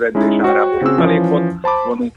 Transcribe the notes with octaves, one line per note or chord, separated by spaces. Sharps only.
G#3 C#4 D#4 E4
F#4 C5 C#5 F#5 G5
C#3 C4 F#4 G#4 E6
E3 F3 C#4
C5 A5 B5 D6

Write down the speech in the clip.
edzés árából jutalékot vonunk